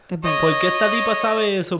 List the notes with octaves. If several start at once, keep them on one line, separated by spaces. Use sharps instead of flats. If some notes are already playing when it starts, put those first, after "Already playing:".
C#5 D#5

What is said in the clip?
Es verdad. ¿Por qué esta tipa sabe eso?